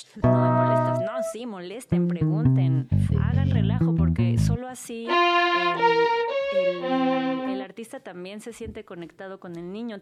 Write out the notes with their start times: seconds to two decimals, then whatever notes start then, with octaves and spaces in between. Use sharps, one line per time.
0.24 B2 D#4 E5
1.92 F3
2.21 D#3
2.45 C3
2.92 G1
3.09 D#1
3.34 F#1
3.54 A1
3.81 E3
3.99 E2
4.19 A#2
4.37 G#1
5.09 F4
5.78 A#4
6.31 C#5
6.83 C4